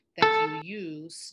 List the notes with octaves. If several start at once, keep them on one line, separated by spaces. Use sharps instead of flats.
A4